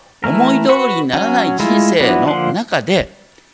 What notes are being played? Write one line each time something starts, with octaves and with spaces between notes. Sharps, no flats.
E3 A3 A#4
F#4 B4 C#6
F#3 C#4
G#3 A3 E4 F4
F3 B3 D4 E4 F#4
D3 F3 A#3 F#5 C6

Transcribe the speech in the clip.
思い通りにならない人生の中で